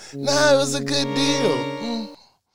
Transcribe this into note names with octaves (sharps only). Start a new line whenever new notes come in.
C#3
D4 A#4 C#5